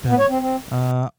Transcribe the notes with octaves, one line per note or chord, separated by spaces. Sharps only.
B3
C#5
C4
C4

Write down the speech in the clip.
dan eh,